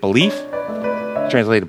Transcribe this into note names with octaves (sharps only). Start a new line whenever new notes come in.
D4 C#5
B4 D5
A3
B4 D5
D3 C#5 E5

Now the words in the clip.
belief, it's translated